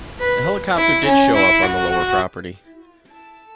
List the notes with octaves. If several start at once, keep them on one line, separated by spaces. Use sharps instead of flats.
B4
E4
C#4
E4
F#4